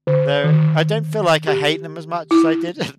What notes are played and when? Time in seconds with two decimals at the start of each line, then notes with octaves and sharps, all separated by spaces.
0.07 D3
0.44 D#3
1.47 G4
2.31 E4